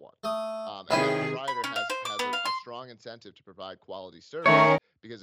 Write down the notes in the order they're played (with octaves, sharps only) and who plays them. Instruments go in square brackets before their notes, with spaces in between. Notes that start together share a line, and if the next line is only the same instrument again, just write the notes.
[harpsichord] A3 D#6
[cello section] C3 D#3 G#4 [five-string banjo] C#4 E4 G#5 [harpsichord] B4 G5
[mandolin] B5
C#4
F5
C5
D6
B3
F5
C6
[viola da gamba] D#3 [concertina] A3 [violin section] C#4 A#4 [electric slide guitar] C#5